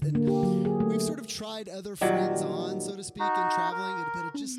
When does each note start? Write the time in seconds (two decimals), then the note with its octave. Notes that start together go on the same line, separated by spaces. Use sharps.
0.02 D3
0.15 A#3
0.27 G4
0.43 F#3
0.65 G#4
0.80 A3
2.01 A#2 D#3 F#3 G3
3.20 D#4 F#4
3.71 A#4